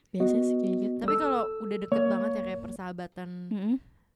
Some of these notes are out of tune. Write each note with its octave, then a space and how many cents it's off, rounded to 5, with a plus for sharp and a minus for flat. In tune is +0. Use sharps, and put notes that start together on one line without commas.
B3 +0 F#4 +0 D#5 +0
A4 +0 E6 +0
A#3 +0 C#5 +20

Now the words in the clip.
biasanya sih kayak gitu Tapi kalau udah deket banget ya kayak persahabatan Mm-mm.